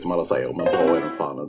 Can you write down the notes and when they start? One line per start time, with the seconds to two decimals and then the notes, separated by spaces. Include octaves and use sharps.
0.59 D#5
0.66 C5
0.73 F#4
0.80 C4
0.87 E4